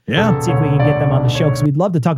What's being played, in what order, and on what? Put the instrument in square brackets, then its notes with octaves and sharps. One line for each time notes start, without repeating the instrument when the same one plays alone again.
[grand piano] E1 A4
D2 C#5
D2 D5
B1 D5
C#5